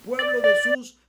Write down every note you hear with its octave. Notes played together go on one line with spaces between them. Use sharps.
D5
D5